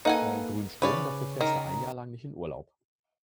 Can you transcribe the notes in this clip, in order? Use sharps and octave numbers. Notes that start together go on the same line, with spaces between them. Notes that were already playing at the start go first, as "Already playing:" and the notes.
A#3 D#4 A4 B4 F#5 G#5
C#3 C#4 B4 C#5 D5
D#3 A#4